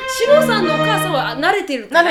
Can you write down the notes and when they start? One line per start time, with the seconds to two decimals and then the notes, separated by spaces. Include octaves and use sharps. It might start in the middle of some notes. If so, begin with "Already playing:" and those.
Already playing: C5
0.26 D#3 A#3
0.64 D#3 D#5